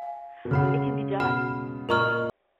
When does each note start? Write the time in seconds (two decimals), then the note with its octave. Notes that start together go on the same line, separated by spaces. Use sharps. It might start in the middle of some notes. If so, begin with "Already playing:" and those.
Already playing: F5 G#5
0.45 B2
0.51 C#3 F#5 B5 F6
1.20 B2 F#5 B5 F6
1.89 A#2 A#4 D#5 A#5 C#6 F6